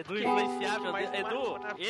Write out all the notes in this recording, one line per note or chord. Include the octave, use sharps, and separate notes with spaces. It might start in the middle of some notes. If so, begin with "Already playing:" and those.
B3 G4 G#4 B4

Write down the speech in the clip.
Edu influenciável. o Edu, marcou na vida.